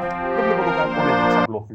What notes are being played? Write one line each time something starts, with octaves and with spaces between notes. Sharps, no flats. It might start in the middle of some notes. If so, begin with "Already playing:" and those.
Already playing: F3 C4
G4
A#4
F3 A#3 D4 C5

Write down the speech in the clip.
δεν βλέπω το κακό να έχει εξαπλωθεί.